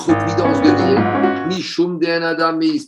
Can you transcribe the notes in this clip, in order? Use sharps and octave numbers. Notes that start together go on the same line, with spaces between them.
G#1
G#1
B3 C#4
G#1
F#4
F#3 F4
G#2 F4
C#4
F#4